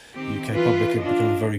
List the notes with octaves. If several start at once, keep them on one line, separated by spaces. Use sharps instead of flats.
D#3 C4 G4
E3 F4 B4
D4 F4 D#5